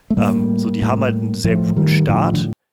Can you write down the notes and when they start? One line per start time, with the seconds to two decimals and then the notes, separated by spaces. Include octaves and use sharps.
0.10 A3
0.17 A2 G3 A#3
0.82 A2
1.44 A2 F3 A3
1.76 D#3 G3
2.08 A2 D3 F3
2.34 D3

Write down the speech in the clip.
ähm, so die haben halt einen sehr guten Start